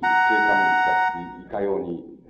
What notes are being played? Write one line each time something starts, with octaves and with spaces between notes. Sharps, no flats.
F#5 A#5